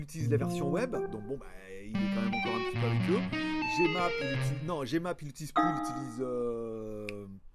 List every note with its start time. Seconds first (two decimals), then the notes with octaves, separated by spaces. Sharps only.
0.21 A#2
0.41 F3
0.95 G4
1.95 G3
2.33 G5
2.46 F#4
2.75 A#2
3.00 F#2
3.33 D#4
3.62 A5
3.85 G#4
4.00 A#4
4.21 C#5
4.34 C3
5.56 D4 D#4 F5 D#6 E6